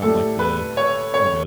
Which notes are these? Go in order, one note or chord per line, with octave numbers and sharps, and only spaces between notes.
A2 G3 A4
B4
C#5
C#5